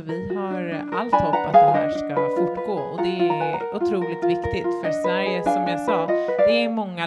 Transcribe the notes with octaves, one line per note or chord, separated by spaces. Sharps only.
A#4
F#4
D4
D4
A#4
D4 G#5 B5
B4 F#5 A#5
F#5
G#4 F5 G#5
G#5
D4 D#5 F#5
D4
B4
F4
B4
G#4
F4 F#5 A#5
F4
A#5
B4 G#5
F#5 A#5
A#4
F4
A#4
F4
A#4
F4
D4 D#5 F#5
B4
G#4
D4 F5 G#5
D4
B4
F4 D#5 F#5
B4
D5 F5
G#4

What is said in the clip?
vi har allt hopp att det här ska fortgå och det är otroligt viktigt för Sverige, som jag sa, det är många